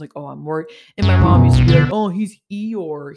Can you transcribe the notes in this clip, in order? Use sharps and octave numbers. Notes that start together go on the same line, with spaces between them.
F#2
C#2 G2 E3
B2
C2
D3